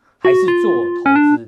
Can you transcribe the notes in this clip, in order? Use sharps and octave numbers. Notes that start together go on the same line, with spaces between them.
F#4
F4
C#4
D4